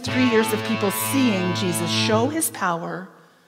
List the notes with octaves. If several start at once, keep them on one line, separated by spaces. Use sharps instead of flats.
A2 A3